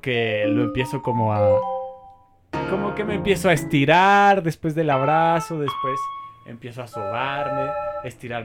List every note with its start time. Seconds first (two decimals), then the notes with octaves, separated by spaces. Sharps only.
0.14 F5
0.27 C5
0.43 D4
0.61 D#6
0.79 A#5
1.04 A5
1.15 F#3
1.36 C5
1.50 B5
1.62 G5
2.53 C#2 D#3 F3 A#3
3.08 F2 D3
3.55 C#3 E3 B6
4.92 A4
5.68 C#6
6.93 D5 G#5 E6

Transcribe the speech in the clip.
que lo empiezo como a... Como que me empiezo a estirar después del abrazo, después empiezo a sobarme, estirar